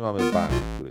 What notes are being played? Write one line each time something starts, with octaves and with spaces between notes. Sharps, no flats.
B3 F4 A#4
G#3
B1 B2 F4
A1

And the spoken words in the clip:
mamy bank, który